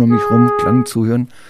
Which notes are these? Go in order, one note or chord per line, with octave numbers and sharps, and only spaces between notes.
G#4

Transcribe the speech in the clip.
um mich rum, Klang zuhören.